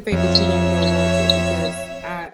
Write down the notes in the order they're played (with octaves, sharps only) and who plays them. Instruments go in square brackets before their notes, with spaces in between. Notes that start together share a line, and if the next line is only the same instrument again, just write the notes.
[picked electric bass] F2 [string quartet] C#5 E5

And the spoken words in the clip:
fact that you don't know Walter because I,